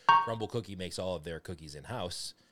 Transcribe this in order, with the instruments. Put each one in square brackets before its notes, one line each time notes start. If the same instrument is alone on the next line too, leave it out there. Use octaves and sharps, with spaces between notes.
[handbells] A#5 C#6 G6